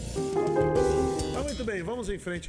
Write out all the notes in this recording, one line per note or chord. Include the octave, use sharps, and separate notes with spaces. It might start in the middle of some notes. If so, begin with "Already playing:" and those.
F2 G4
D#3 F4 G#4
D#3 G#4 C5
G#4
F2 G4 B4
F2 G4
D#3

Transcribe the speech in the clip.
Uma pena. Mas muito bem, vamos em frente.